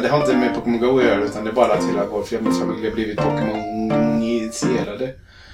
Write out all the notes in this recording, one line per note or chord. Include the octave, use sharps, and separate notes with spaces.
D5
A#2 A#3 D4 F5
A#2 A#3 D4 C5
F3 C4 A#4
F3 C4 A#4
D3 A#3 D4 C5
A#4
C5
F5
D3 A#3 D4 D5
D3 F3 A#3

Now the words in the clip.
Det har inte med Pokémon Go att göra utan det är bara att hela vår familj har blivit Pokémon-initierade.